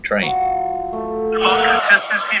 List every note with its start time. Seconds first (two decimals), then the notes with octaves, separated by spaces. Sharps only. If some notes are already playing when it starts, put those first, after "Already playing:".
0.22 F#3 F4
0.93 A3
1.45 A#3 F4 E5 F#5